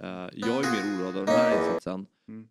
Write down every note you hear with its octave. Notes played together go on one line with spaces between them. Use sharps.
B3
F4 F#4 G#4
A#3 C#4 D#4
E2